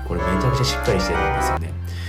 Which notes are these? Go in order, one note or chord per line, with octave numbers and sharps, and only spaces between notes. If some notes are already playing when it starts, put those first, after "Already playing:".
D4 E4 A4 C#5
G#4 C#6 F6
D4 F5 G#5
A#4 D5
G4 A#4 B4 D#5 F#5
C4 D#4 E4 F#4